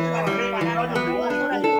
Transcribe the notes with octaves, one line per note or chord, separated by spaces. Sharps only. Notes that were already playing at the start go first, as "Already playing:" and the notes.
Already playing: E3
G3
E3
B3
D4
A4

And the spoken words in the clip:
Yo trabajé sin parar, en varios lugares en Cuba.